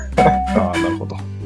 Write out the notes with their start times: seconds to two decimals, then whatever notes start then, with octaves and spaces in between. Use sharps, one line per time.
0.18 G3 F#5
0.46 G3
0.73 E4